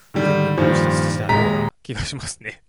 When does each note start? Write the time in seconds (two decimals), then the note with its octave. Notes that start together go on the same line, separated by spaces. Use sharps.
0.14 D3 D#3 G3
0.57 G2 A#2 D#3 F3
1.29 D#1 G#3 A#5 B6